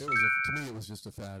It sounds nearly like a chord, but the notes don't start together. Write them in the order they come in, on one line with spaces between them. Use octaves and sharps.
E6 C#7 G6 D7 F#6